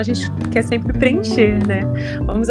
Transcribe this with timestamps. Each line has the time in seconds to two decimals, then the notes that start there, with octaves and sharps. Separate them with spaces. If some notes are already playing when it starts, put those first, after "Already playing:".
0.09 F#2
0.23 G1
0.37 D#2
0.58 A#1
0.94 A#2
1.13 A3
1.35 G#2
1.81 B2